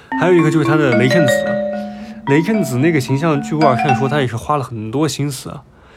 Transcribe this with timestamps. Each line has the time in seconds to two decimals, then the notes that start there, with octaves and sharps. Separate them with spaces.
0.12 C4
0.39 E4
0.65 E4
0.92 G#3 D#5
1.11 D5
1.20 G#3
1.28 C#5
1.46 G#3 D5
1.73 G#3
2.00 A3
2.27 C#4
2.54 A3 E5
2.81 A3
3.08 C#4
3.35 A3
3.61 A3 F5
3.79 F#5
3.89 A3 G5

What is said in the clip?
还有一个就是他的雷震子，雷震子那个形象，据乌尔善说，他也是花了很多心思，